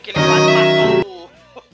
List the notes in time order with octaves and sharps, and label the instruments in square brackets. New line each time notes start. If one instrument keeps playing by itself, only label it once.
[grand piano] D#3 F#3 C#4 [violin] D#5
[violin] E5
[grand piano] C3 F#3 A3